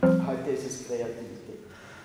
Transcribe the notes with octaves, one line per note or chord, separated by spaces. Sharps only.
F3 G3 C4 C5 F6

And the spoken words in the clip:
heute ist es Kreativität.